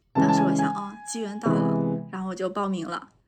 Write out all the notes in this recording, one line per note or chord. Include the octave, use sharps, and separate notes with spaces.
C#3 E3 G#3 C#4 A5
A5
G#5
G#5
C3 E3 G#3 B3